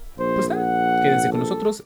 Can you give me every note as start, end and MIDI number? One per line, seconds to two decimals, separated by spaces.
0.19 1.68 34
0.19 0.46 72
0.52 1.32 78
1.33 1.73 69